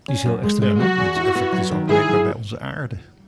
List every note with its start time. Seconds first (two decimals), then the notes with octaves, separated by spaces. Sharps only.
0.08 C#4
0.26 F#2
0.43 G#3
0.62 G#3
0.80 F#3 F#4
0.98 E2
1.16 E4
1.35 B3
1.52 F#3
1.71 D#3
1.89 E4 G#4
2.08 F#3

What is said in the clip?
Die is heel extreem, ja, hè? Dit effect is ook meetbaar bij onze aarde.